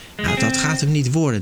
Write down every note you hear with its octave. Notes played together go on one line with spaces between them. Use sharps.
G#3
G#4
C4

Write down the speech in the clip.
ja, dat gaat hem niet worden.